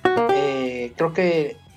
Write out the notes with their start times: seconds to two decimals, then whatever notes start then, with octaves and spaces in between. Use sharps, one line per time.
0.05 F#4
0.17 A#3
0.29 G4